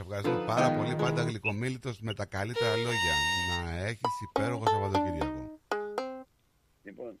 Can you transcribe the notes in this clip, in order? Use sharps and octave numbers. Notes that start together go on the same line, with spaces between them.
D3 F3 D#4 B4 A5
B2 D#3 G#3 B4 D#5 F5 G5
G#3 E4
A#4
A#5
B5
C#4
A4
D4
D#4
G#3
C4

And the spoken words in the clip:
ευχαριστούμε πάρα πολύ. Πάντα γλυκομίλητος με τα καλύτερα λόγια. Να έχεις υπέροχο Σαββατοκύριακο. Λοιπόν,